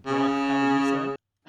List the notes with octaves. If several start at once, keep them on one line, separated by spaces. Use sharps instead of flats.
C#3